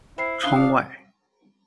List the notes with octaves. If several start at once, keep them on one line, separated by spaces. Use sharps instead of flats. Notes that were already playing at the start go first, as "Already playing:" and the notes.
E4 C5 G5 B5 C7
C#4 D4 E4 F5 D#6 F#6
D4 F4 D#6